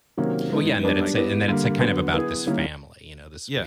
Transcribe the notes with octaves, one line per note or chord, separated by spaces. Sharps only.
C3 D#3 F#3 A#3 C#4
E3 G#3 B3 D#4
G3 B3 D4 G4 B4
B3 E4 G4
D3 G3 A#3
D3 F#3 B3
B3 E4 G#4
D#3 G3 A#3 C#4 E4